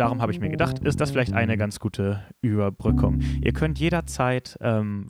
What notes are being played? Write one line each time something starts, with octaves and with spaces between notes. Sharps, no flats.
C4
F3
D#3
C3
F1
C#3
G2
C#2 B3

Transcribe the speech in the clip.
darum habe ich mir gedacht, ist das vielleicht eine ganz gute Überbrückung. Ihr könnt jederzeit ähm,